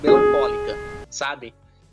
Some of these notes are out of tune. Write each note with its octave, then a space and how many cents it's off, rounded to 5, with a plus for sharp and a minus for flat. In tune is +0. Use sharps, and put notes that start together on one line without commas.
G#4 +0